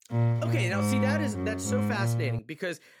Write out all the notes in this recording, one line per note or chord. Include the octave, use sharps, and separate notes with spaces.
A#2
A#2
G#2
F#2
G#2
A#2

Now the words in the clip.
Okay, now see that is that's so fascinating because